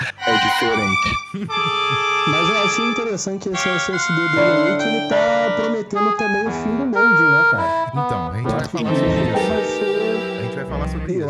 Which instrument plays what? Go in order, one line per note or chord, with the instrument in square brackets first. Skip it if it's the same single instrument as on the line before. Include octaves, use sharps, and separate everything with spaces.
[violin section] F#5 G5 B5 C6 F#6 A#6
D6
[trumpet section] G#4 A4 D6
[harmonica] G4 C#5 F5
F5 F#5 C6
[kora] D3 E4 C#5
[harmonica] G5
[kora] D4 [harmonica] A#4 B4
[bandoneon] G#4
G#5
E2
A#4
E4
B3
A2
[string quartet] E3 C4 [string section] A3 D#4 A4
[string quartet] G4 A#4 [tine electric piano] B4 G5 G#5
[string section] F#3 E4
C2 D#3 F3